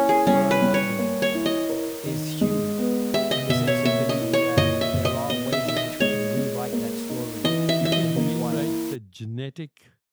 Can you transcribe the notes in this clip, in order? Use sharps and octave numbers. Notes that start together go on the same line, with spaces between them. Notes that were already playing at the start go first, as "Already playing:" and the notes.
Already playing: A#3 C#4 E4
G#4
G3 C#4
B4
G3
C#5
A#3
C#5
E4
D#5
A#4
D#3
G#3
B3
G4 E5
D#5
B2 E5
C#5
A#3 E5
D#5
E4
C#5
A#2 D#5
E5
A#2
D#5
B3 D#5
E5
D#4 E5
D#5
G#3 C#5
G#3
A#3
D#4
E3 D#5
E5
E3 E5
D#5
A#3
E4